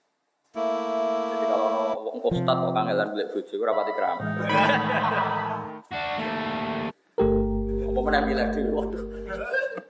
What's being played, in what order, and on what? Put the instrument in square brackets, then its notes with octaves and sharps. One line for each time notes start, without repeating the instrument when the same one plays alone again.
[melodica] A3 A#3 E4
[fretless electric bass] C3 F3
[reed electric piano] E5 F5 [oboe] B5
[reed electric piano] A2 E3 G#3 [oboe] D#4
[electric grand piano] D#3 A3 [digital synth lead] B5
[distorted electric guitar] D4 F#4
D#2 A3
[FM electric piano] G1 A3 G4 A#4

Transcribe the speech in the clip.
Jadi kalau no wong ustad kok kangelan beli bojo ora pati keramat. Apa meneh milih dhewe waduh.